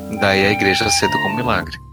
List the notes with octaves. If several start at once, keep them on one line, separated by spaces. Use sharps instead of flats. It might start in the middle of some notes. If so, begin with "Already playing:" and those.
Already playing: D3 G3 C4
G5
F2 D3 A3 D4 A#5
A5